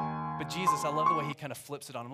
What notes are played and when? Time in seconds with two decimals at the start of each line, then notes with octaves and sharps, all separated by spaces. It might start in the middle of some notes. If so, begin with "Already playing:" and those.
Already playing: D#2 D#3 G#5
0.67 C6
1.06 C#6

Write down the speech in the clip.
But Jesus, I love the way he kind of flips it on them.